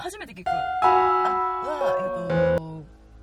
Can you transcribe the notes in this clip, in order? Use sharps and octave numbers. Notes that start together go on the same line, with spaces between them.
F5 F#5
F#4 F5 G#5 B5 E6
C#5
E2 C5